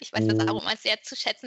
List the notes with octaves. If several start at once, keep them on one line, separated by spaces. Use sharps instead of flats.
A2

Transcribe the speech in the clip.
Ich weiß das auch immer sehr zu schätzen.